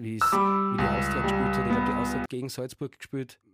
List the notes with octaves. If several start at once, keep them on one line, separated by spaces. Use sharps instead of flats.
E6
G3 B5 D6
C#2
G3
B3